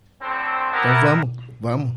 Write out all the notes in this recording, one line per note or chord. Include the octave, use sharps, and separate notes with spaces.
A2 D3 C4
C3 E3 B3 E4 A#4